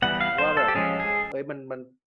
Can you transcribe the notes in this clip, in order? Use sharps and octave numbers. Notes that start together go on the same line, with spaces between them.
E3 G3 B3 F#5
F5
C5
A4
G4
F3 G#3 C#4 G#4
G#4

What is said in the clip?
ว่าแบบเอ้ยมันมัน